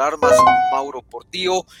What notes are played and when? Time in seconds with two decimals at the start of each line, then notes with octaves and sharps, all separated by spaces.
0.22 B4
0.31 D#5
0.39 C6
0.47 F#5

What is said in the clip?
Armas, Mauro Portillo